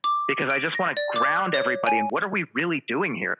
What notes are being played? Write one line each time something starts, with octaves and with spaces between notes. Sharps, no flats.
D6
D7
A#6
D5
D6
F#6
C#5
G#5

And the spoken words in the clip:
Because I just want to ground everybody in what are we really doing here?